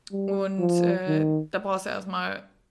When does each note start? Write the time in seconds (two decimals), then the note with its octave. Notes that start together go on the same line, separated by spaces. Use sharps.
0.12 G3
0.59 F3
1.08 D#3